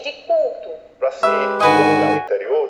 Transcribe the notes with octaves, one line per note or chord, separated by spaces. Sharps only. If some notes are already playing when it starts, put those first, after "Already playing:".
G#3 G4 B4 E5
G#2 D3 D#3 F#4 B4 D#5 G#5